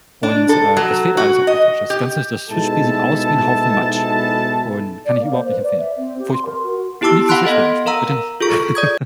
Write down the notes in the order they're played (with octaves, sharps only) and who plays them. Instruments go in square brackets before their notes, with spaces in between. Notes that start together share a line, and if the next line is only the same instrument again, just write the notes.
[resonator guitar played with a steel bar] D4
A4
F#3
F#4
D#5
G4
[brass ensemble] G#2 B2 G#3 E4 A4 A5
[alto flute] D5
A#3
C5
B4
D5
E5
C4
G4
C6
A#4
F#4
[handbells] B3 E4 G4 A5 D6 E6
F5 F#5 B5 C6 F#6 D7
B3 A4 D#5 F5
A#4 F5 A#5 E6
F4 G#4 A4 C#6
D5 D#6 G#6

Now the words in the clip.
Und äh, das fehlt alles auf der Switch. Das ganze, das Switch-Spiel sieht aus wie ein Haufen Matsch. Und kann ich überhaupt nicht empfehlen. Furchtbar. Nicht die Switch-Version spielen, bitte nicht.